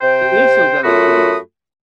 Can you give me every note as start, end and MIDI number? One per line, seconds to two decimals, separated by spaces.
0.01 0.78 48
0.01 0.78 72
0.01 0.78 79
0.84 1.36 42
0.84 1.36 57
0.84 1.36 65
0.84 1.36 66
0.84 1.36 83
0.84 1.36 87